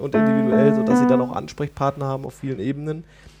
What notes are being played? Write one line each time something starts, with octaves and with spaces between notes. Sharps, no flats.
A3
A3
B3